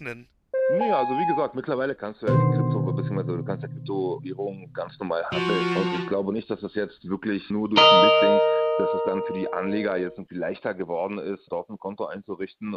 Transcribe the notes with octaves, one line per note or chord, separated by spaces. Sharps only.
C5
G#5
B2 D3 D#3 B3 C5
F3 F#4
A#4 D#5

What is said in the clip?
nennen? Nee, also wie gesagt, mittlerweile kannst du ja die Krypto, beziehungsweise du kannst ja Kryptowährungen ganz normal handeln. Und ich glaube nicht, dass das jetzt wirklich nur durch ein Listing, dass es dann für die Anleger jetzt irgendwie leichter geworden ist, dort ein Konto einzurichten